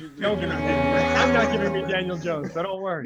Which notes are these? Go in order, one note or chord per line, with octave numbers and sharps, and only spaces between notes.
E2 C#4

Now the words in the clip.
You- Don't give me not Daniel giving Jones. I'm not giving me Daniel Jones, so don't worry.